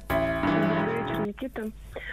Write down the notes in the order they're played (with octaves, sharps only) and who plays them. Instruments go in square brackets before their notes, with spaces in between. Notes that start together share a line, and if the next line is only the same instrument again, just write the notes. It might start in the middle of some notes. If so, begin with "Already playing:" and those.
[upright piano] A1 E4
G2 E3
E1
E3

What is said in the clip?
Добрый вечер, Никита.